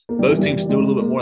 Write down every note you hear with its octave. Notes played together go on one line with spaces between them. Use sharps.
A#3
G3
E3
G3
G#3
A#3